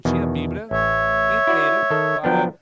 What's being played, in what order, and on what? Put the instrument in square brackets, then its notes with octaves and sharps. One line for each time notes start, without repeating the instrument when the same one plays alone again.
[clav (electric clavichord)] E2 B2 D#3
[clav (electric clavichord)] A1 [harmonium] C#5 E5
[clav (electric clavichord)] E4 F#4 D5
D#3 A4
[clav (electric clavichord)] F3 B3 D4 [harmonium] F#3 G5